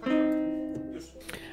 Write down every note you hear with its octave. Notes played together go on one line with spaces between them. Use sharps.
C4 D#4